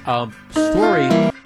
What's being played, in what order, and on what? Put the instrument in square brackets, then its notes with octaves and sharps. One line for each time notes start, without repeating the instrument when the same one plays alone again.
[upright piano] D#4
F4
[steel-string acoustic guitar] E3 G3 A#3 [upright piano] E4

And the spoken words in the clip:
Um, story